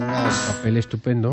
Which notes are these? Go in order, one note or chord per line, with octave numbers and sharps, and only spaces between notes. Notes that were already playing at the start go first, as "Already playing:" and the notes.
Already playing: B2
C2
C4
G#2 B3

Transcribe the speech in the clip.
unas Y papel estupendo.